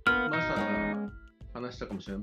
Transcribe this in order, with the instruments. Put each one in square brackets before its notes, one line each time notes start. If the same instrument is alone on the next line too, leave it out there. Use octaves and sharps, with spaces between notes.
[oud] A#3 D4 F4 [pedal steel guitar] B3 [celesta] F6
[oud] B2 [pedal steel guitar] D#4
[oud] G#3 B3 C#4